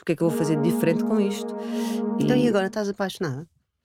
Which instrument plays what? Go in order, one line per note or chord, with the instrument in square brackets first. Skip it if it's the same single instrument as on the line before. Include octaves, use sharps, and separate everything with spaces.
[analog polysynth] G#3 A#3